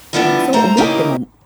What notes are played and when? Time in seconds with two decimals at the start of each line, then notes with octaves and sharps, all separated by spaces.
0.13 E3 F3 G3 B3 C#4 D4
0.53 A3 C5 A#5
0.77 C#3 E3 A#3 D#4 G4 A#4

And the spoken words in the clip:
うん、そう思っても